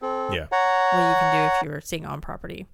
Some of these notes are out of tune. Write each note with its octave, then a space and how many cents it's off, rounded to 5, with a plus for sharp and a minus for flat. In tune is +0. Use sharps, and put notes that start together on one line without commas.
C4 +0 A4 -30
C#5 +5 F#5 +0 A#5 -10